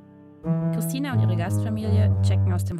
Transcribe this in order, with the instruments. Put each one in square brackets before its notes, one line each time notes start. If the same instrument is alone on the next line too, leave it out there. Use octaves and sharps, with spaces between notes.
[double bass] E3
A2
G#2
G2
G2